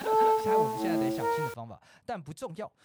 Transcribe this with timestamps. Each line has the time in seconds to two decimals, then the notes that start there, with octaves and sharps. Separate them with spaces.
0.04 A4
0.41 A3
0.72 A2
1.20 A#4